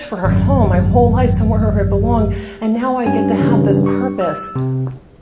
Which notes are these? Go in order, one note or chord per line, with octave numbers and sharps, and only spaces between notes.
G#1 F#2
G2 C#4 G#5
C#3 E3 C#4
C#6
E6
C3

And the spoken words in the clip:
for a home my whole life somewhere where I belong, and now I get to have this purpose